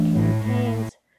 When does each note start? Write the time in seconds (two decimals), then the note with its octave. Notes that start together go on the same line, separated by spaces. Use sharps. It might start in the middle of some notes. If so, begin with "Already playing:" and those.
Already playing: E3 A3 D4
0.17 A2
0.48 A2